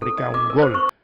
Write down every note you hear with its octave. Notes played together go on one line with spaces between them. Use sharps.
A4
D#5
D6
A#4
C5
C#6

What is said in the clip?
Rica un gol